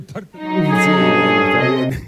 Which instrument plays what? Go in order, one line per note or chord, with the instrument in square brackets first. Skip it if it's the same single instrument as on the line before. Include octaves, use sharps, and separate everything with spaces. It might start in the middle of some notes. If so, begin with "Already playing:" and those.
[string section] F#3 D#4
[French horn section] C#4 A4 [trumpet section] G#4
[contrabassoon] G2
[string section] C3 D#5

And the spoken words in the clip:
parte. Sí, bueno, está bien.